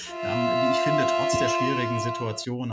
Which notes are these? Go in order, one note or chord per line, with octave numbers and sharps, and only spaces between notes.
F4 E5